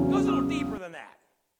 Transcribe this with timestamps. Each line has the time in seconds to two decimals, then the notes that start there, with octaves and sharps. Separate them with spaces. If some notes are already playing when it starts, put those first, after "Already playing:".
Already playing: E2 C#3 F#3 C#4
0.28 D#6